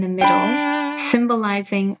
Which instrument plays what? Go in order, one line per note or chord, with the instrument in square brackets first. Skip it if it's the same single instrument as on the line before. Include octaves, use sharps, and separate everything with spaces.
[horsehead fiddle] D4 [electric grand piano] G5 B5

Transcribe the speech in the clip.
the middle, symbolizing